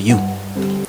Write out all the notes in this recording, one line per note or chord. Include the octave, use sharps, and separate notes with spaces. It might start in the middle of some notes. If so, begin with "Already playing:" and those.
G2 F#5
D3 G3 C4